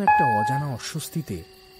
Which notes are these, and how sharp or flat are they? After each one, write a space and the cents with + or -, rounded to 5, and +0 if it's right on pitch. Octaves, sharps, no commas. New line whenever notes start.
G#5 +25